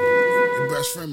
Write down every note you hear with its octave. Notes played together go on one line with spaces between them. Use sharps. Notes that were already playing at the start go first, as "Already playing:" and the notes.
Already playing: B4